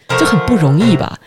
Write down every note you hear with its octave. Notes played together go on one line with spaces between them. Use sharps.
D3 F3 A3 A#4
C3 D#3 F#3